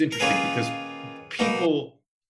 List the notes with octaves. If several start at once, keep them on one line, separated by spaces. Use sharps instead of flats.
A#4
D#3 A#3 C#4 F4 G#4 B4
B2 A#3 D#4